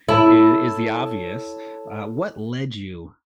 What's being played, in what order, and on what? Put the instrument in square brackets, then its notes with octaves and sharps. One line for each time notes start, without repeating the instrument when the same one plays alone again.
[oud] E4 [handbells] A4 C#5 A5